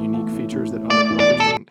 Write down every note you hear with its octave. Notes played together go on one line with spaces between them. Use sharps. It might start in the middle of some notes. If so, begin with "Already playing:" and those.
Already playing: E3 A3
A3
A2
A2
A2
A3 D5
E2
D5
B2
A4